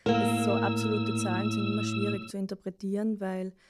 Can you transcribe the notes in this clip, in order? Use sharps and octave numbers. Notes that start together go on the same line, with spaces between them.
A2 A#3 A#4 E6